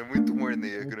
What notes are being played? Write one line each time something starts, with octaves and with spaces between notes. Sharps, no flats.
A3 A#3 D4